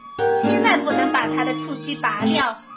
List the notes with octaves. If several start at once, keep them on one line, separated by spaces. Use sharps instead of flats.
G4 A#4 C#5 F#5 G5
A#3 C#4 D4 F#4 G#4
D#4 F4 F#4 G#4 C#5 F5
D#3
C3 A3 B3